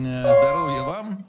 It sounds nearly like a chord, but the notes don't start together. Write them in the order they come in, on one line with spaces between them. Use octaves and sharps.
C#5 F5 C6